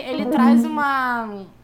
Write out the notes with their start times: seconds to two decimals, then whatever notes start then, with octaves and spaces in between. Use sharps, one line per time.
0.13 D#4
0.19 G#3
0.25 B3
0.31 D#4
0.37 A#3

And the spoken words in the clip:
ele traz uma,